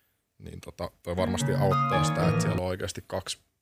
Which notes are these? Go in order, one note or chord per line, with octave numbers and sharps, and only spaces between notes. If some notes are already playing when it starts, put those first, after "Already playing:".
A#3
C#3
F5 C6 D#6 F6
D#3 C#5 D5 G#5
A1 E3 A#4 F6 A#6 D#7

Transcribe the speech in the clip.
niin tota, toi varmasti auttaa sitä, että siellä on oikeasti kaksi